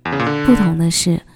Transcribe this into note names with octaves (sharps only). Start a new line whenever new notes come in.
E2
C#3
A#2
D3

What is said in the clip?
不同的是。